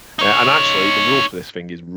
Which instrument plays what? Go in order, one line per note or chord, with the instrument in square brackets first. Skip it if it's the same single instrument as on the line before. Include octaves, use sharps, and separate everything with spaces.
[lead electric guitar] D#4 C#5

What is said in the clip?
Uh, and actually, the rules for this thing is